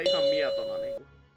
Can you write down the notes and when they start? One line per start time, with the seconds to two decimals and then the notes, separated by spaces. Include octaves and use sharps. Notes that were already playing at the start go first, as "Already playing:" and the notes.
0.06 C#5